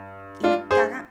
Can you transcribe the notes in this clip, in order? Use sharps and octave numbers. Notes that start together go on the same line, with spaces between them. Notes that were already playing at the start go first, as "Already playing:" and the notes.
Already playing: G2
D4 F4
G#4 C5